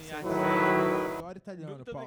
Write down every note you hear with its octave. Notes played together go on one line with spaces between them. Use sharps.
A2 D#3 F#3 E4 B4